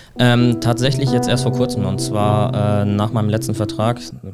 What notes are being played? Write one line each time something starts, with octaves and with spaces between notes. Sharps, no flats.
B3
E4
E4
C3
B3
C3
B3
C3
E4
C3
C3
B3
E4
C3
E4
E4
B3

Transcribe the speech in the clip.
Ähm, tatsächlich jetzt erst vor kurzem und zwar äh, nach meinem letzten Vertrag,